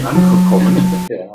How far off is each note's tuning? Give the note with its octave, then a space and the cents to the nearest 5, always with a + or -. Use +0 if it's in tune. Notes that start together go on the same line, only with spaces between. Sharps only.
F#3 -25 A5 +15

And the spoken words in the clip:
andere kommen. ja.